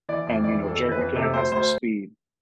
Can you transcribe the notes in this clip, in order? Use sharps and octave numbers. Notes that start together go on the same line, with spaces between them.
E3 D5
F2
E3 D5
F2
A4
E3
B4
F2
C3 A4
D2 C5
D2 C5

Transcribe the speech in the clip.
and you know, Jerick McKinnon has the speed